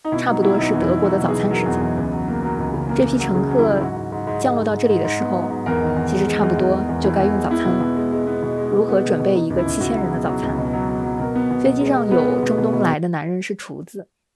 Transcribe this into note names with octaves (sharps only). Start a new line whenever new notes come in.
D#4
B2 E4
F#3 D#4
F#3 E4
B2 D#4
E2
E4
E2
F#3 F#4
B2
G#4
B2
F#3 A#4
E2
E2
C#2
F#3
A#3
F#3 A#4
C#2
C#3
A#3
A#3
F#3
C#3 G#4
F#3
E4
F#3
G#2 F#4
G#2
G#2
G#2 G#4
G#2
G#4
G#2
G#2
G#2
G#2
B3
F#3
G#2
E2 A#4
D#3
E2
G#3
G#3
E2
E2
G#3
E2
E2 E4
E2
G#3
B3 E4
B2
B2
G#3
G#3
B3
B2
G#3
B2
B3
B2
B2
B2 D#4
C#2
E4
C#2
C#2 F#4
F#3
G#4
B2
F#3
C#2
B2
F#3
F#3
F#3
B2 A#4
B3
B2
B2
G#3
G#3
B3 B4
G#3
B2
B2
B2